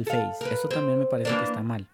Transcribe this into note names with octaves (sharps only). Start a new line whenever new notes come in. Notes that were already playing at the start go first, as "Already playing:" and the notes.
A4 F5
A#4 B4
C4
E3 A#3 D4